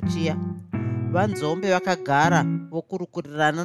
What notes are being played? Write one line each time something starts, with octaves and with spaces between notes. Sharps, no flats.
G2 F3
G#2 B2 E4
F#4
E3 C#4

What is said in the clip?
chiya. Vanzombe vakagara vokurukurirana